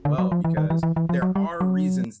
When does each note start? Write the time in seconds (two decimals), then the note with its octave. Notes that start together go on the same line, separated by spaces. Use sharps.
0.05 D3
0.18 F#3
0.32 F3
0.44 E3
0.57 D#3
0.70 E3
0.83 E3
0.96 E3
1.09 F3
1.22 F#3
1.35 G3
1.61 F#3